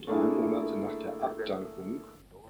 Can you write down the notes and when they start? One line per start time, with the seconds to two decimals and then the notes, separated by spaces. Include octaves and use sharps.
0.07 A3 A#3 D4 E4 F4 G#4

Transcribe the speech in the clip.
drei Monate nach der Abdankung